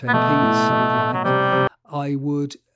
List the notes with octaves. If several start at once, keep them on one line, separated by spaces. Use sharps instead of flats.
B3
B2 A3
A2
B2
F#3
C3 G3
C3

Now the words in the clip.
MPs would like. I would